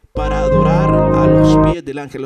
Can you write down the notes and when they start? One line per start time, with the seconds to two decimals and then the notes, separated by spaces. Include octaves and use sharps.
0.15 G#1 C5
0.51 F#2 D#3 F#3 C5
0.88 G#1 D#4
1.23 F#2 D#3 F#3 D#4